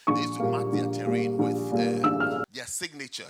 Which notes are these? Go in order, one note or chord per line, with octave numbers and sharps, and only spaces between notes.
A#1 C#6
A#2 G3 A#3
A#1
A#2 G3 A#3
A#1
A#2 G3 A#3
A#1 E6
F6